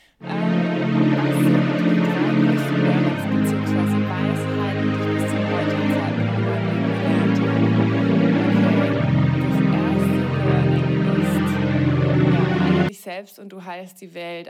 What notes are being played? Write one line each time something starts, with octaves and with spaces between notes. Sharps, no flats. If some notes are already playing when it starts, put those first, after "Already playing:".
C#3 F3 A3 D#4
D4
D4
G#2 D#3 G#3 C4
D#4
D4
A2 E3 G3 A#3
C#4
C#4
D4
F2 C3 D#3 G3 D#4
D4
F2 C3 D#3 F#3 D4
F#4
F4